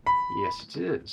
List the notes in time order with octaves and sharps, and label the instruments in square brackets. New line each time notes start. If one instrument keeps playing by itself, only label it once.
[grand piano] B5